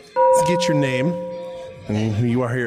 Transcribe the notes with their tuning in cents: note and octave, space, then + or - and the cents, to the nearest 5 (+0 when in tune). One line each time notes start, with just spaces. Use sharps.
C5 -10 B5 -45